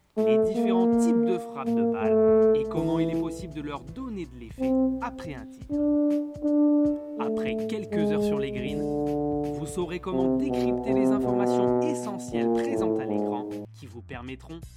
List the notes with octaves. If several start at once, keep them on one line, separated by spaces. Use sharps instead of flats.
A3
A#3
A#3
A3
E3
C4
D4
D4
A3
G#3
D3
C3
B2
C3
B2
A#2
A2
G#2